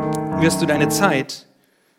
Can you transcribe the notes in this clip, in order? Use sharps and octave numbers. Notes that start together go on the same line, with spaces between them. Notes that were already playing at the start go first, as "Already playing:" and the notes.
Already playing: F#2 D#3 A3
F#2
D#3 A3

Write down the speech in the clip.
wirst du deine Zeit,